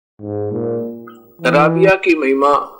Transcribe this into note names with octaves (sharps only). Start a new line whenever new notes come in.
G#2
A#2
E3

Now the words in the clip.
राबिया की महिमा